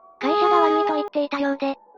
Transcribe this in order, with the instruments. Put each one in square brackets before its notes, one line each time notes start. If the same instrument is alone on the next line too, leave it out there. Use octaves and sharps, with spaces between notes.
[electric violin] G#4